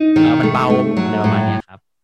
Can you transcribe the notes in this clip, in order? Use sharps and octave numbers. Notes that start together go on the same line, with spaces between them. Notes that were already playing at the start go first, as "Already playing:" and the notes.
Already playing: D#4
D#3
A3
A3
F#3
A2